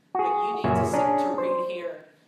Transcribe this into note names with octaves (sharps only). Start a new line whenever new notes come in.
F#4 G#4
F#2 A#2 C#3 E5 G#5
C#4 D4 G#4 A#5
C5